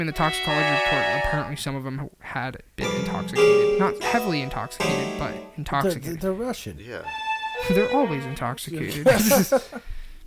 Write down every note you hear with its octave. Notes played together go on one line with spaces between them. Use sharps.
F#4 E5
D5 G#5 A#5
C2 F2 B4 D6
G3 A#3 C4 C#4 G4 G#4
E4 F#4 B4 D#5
F#3 G3 A3 D#4 C5 C#5
A5
B4
A#3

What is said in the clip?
in the toxicology report, apparently some of them had been intoxicated, not heavily intoxicated, but They're, intoxicated. they're Russian. Yeah. They're always intoxicated.